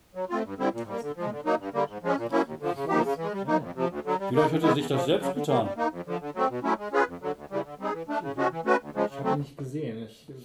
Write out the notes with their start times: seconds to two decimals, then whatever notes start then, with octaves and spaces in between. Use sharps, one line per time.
0.15 F#3
0.29 A3 C4 F4
0.44 G2
0.58 D3 G3 C4 E4
0.73 A#2
0.87 G3 A#3
1.02 D3
1.16 F3 G#3
1.31 D3
1.45 F#3 A#3 D#4
1.59 G2
1.73 D3 G3 A#3
1.88 G#2
2.03 F3 G#3 C#4
2.17 A#2
2.32 F#3 A#3 C#4 E4
2.45 D#2
2.60 D3 F3
2.75 C#3
2.89 F3 A#3 D#4 G4
3.04 C#3
3.17 E3
3.23 G#3
3.32 G3
3.47 A#3 D#4
3.61 F2
3.75 C3 F3
3.90 D2
4.05 D3 F#3
4.19 G3
4.33 A#3 D#4
4.48 G2
4.62 D#3 G#3 B3 E4
4.77 E2
4.90 C#3 F3
5.05 D#2
5.19 C#3 F#3
5.34 D3
5.48 G3 A#3
5.63 G3
5.77 A#3 D#4
5.91 F2
6.06 D3 F3
6.20 D3
6.35 F#3 A3 C4
6.50 B2
6.63 F#3 A3 C#4 E4
6.78 G#3
6.92 C#4 F4 G#4 B4
7.07 F2
7.22 D3 F#3
7.35 D2
7.50 C#3 E3 G3
7.65 D3
7.79 G3 C4 D#4 G#4
7.93 E3
8.08 A3 D4
8.22 C#3
8.37 F3 G#3 C#4 F#4
8.51 E3
8.65 A3 C#4 F#4 B4
8.80 D2
8.94 C#3 F3 G#3
9.09 C#3
9.23 F#3 A3 C4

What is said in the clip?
Aber es gibt keine Fischmenschen, das weißt du. Ich weiß. Naja. Vielleicht hat er sich das selbst getan. Ich, ich habe ihn nicht gesehen, ich,